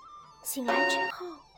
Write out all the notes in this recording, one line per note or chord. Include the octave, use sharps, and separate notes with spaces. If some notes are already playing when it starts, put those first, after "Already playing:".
C#3 F3 F#3 A#5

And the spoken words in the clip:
醒来之后，